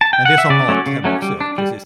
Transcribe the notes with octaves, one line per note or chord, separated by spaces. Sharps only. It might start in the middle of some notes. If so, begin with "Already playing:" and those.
A5
G5
F#5
E5
C#3 D5
F#3 A3 C#4
C#3
F#3 A3 C#4
G3
D4
G3